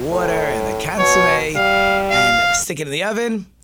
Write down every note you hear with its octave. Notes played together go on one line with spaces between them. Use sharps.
A2
B2 C#5
G3 F5
F5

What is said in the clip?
water and the consomme and stick it in the oven,